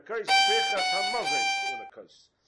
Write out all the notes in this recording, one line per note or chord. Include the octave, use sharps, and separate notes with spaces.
G5
F#5
G5